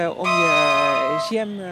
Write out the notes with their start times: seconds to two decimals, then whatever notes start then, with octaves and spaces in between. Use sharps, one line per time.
0.25 D#5 E5 C6 D#6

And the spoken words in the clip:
om je jam